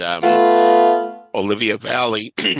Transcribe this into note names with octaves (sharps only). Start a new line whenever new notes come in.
A3 B3 F4